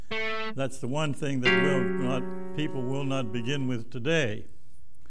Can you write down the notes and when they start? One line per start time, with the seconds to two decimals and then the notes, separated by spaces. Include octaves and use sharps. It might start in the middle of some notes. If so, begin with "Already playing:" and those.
0.11 A3
1.46 F#3 C#4 G4 F5